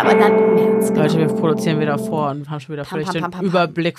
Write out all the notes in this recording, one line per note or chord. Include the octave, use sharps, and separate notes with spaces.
B1 F#2 C3 G3 A3 A4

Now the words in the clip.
aber dann im März, genau. Leute, wir produzieren wieder vor und haben schon wieder pam, vielleicht pam, pam, den Überblick